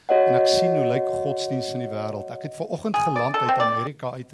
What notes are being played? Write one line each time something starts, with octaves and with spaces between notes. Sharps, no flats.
F#4 C#5 D#5 F#5
G#4
D5
A4
C4
D5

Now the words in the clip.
en ek sien hoe lyk godsdiens in die wêreld. Ek het ver oggend geland uit Amerika uit.